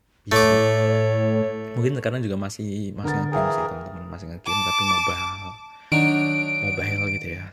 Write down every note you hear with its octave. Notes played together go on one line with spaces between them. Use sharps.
A2 A3 C#5 D6
D3 B3 A#4 A6
E3 G#4 A#4 E5 F5 G5
A5 D6
D#3 F#3 D4 D#4 D7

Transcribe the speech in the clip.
PC mungkin sekarang juga masih masih ngegame sih teman-teman. Masih ngegame tapi mobile mobile gitu ya.